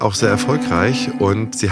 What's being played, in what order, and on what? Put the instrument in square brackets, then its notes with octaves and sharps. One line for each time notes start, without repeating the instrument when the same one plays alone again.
[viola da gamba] D3 B3 C4